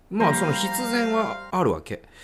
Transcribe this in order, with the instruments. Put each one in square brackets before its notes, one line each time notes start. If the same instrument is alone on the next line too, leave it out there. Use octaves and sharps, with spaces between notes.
[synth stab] F3 A#3 B5 [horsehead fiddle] G3 [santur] C5 A#5 [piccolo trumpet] F5